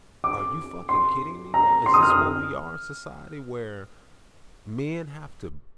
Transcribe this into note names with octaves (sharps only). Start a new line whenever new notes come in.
D6
C6
A#5
C6
D#6
F6
D#6